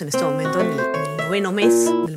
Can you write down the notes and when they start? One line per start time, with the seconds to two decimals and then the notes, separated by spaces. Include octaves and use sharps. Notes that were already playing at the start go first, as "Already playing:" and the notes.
0.14 C4
0.45 F#4
0.59 A3
0.78 C5
0.94 C#5
1.19 E5
1.62 A#2
1.86 E4